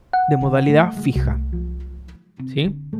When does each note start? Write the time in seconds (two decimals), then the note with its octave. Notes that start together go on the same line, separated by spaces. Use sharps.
0.13 F#5
1.16 C2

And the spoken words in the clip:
de modalidad fija. ¿Sí?